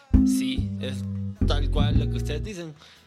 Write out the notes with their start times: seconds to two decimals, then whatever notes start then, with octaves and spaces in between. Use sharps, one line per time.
0.13 G#3 C4
0.58 G2
1.41 F1
1.76 A2 F3
1.91 A#1 E2